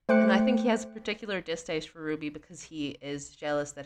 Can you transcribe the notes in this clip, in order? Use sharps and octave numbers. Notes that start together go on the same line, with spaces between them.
A3 C5 G5 D6 F#6 C#7